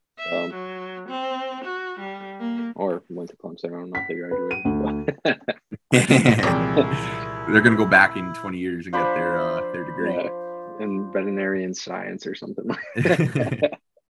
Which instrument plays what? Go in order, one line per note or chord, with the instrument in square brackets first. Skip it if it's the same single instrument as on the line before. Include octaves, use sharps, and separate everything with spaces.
[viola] E5
F#3
C4
F#4
G3
A#3
[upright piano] B6
B4
D#7
D2
[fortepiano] C2 G#3 G5 [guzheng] A#2 [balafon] E3 F3 C4 [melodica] E4
[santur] F3 D4 C5 B5